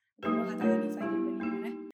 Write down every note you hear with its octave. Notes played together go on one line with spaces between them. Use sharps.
F#3 A#3 D#4 G4 B4
A3 D4 F4 A#4 C#5
G3 B3 E4 G4
A#3 D#4 G4